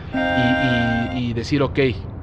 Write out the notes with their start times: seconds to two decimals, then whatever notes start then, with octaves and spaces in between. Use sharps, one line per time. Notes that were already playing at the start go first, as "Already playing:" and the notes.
0.14 C4 D#4 F5 G5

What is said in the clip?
y, y- y decir, ok,